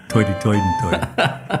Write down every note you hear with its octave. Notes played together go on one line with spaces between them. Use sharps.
C4 D5
A5